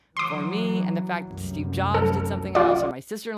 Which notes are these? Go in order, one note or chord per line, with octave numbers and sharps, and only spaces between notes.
E3 F#3 C6 D6
F1 C2 F#2
A4
F4 D5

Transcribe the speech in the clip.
for me, and the fact that Steve Jobs did something else or my sister in